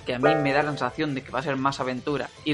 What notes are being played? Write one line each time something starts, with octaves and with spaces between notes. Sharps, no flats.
A4 A#4 C5 D5 E5 G5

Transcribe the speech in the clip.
que a mí me da la sensación de que va a ser más aventura y